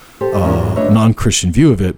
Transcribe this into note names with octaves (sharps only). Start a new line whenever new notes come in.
G4 A4 C5
G#2 C#3 F3 C#4 A#4 C#5
G#2 C#3 F#3
A3 D4 B4 C#5 D#5 E5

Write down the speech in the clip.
uh, non-Christian view of it.